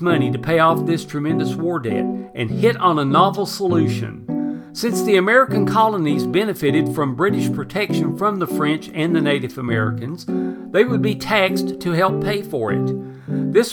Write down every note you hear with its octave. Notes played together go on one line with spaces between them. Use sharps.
B2 A3 D4 F#4
D3 G3 B3 F#4
B2 G3 C4 F#4
G3 B3 F#4
C3 F#3 A3
D3 F#3 A3
A2 G3 B3 F#4
E3 B3 D4
F#3 B3 F#4
C3 G3 D4 F#4
F#3 B3 F#4
B2 A3 D4 F#4
B2 G3 B3 D4
D3 F#3 B3 E4
F#3 A3 D4 F#4
G3 C4 E4
A2 E3 B3
F#3 A3 C4 F#4
C3 F#3 C4
F#3 C4 G4
D3 A3 D4 G4
C3 G3 C4 G4
D3 G3 C4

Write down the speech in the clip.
money to pay off this tremendous war debt and hit on a novel solution. Since the American colonies benefited from British protection from the French and the Native Americans, they would be taxed to help pay for it. This